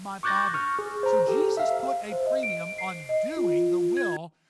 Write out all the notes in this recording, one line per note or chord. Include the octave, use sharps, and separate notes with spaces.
C#6 D6 F#6 G6 A6 A#6
C#6 F6
G#4
C5 A#5
G4 A4
E5 F5
C5
D#5
D7
C7
D#5
F4
G#6